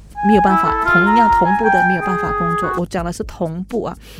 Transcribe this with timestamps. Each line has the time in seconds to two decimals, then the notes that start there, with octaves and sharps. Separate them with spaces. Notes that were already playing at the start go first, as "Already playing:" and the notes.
0.17 G#5
0.49 E4
0.65 A4
0.85 F4
1.07 A#5
1.45 G#5
1.64 G5
2.01 G#4
2.63 F#4